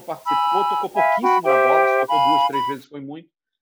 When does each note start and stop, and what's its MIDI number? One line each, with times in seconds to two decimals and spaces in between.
0.25 0.82 80
0.25 0.82 83
0.25 0.82 88
0.95 1.16 76
0.95 1.16 77
0.95 1.16 80
0.95 1.16 83
1.21 1.38 66
1.21 1.38 79
1.21 1.38 83
1.43 2.03 67
1.43 2.03 72
1.43 2.03 76
1.43 2.03 79
2.08 2.46 77
2.08 2.46 80
2.08 2.46 83
2.53 2.71 83